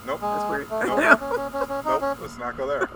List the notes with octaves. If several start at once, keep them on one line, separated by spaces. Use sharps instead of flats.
G#3
A3
G#3
A3
C#4
C#4
C#4
C#4
D#4
C#4